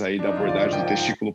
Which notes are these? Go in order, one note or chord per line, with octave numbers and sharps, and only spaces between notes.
D4
D#4
F2 D3 F3 F4
D5
D#5
G#2 F3 A#3 G5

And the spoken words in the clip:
aí da abordagem do testículo